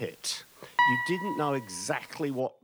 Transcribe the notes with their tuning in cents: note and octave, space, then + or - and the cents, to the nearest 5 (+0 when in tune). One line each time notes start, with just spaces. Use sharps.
B5 -30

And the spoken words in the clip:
it. You didn't know exactly what